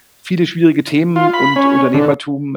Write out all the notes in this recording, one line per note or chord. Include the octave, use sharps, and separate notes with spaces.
F4
B5
C#4
D3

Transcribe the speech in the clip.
viele schwierige Themen und Unternehmertum